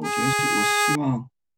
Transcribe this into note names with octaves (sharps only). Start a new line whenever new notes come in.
G#4